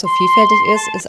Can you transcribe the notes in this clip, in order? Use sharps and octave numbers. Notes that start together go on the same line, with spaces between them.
C6
A5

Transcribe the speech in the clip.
so vielfältig ist, ist